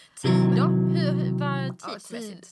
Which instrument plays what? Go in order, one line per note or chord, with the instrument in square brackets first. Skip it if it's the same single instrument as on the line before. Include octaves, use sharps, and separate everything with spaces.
[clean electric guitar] C3 D#3 E3 F#3